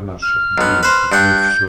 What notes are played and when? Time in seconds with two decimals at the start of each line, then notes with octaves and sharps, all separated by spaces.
0.22 F6
0.58 B1 B3
0.83 B4 C5
1.12 G2 F#5 G6